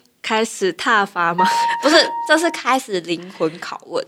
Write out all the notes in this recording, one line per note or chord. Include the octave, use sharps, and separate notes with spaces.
A#5